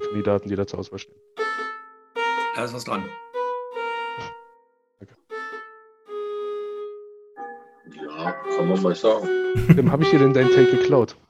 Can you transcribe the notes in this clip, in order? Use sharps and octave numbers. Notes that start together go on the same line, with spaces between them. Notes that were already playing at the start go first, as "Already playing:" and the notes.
Already playing: G#4
A4
A#4
A#4
B4
A#4
A4
G#4
G4
F#4
G4
F#4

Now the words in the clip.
Kandidaten, die da zur Auswahl stehen. Da ist was dran. Ja, kann man mal sagen. Dem habe ich dir denn deinen Take geklaut?